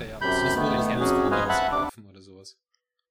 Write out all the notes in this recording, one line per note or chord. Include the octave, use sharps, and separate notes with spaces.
F#2 C3 B5 G6
D#3 A3 B3
F2 C3 C#4 F#4 G#4
B4 C5 D#5 F5 G#5
E5 F#5 A5 B5 F#6
C3 D4 D6